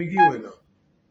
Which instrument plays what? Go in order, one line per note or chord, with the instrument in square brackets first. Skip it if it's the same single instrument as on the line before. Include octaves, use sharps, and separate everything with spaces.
[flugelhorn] G#5